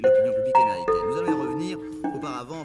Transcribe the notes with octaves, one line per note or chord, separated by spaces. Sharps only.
C5
A#5
A4
D#4
D4